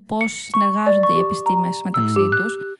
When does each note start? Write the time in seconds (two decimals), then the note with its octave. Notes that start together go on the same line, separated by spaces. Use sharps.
0.21 C#7
0.54 C#6
0.86 D5
1.03 C#6
1.16 G4
1.46 A#5
1.94 E6
2.16 G4
2.32 F#6